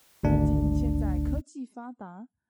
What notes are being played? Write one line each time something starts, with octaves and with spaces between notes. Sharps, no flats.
G#1 D2 D4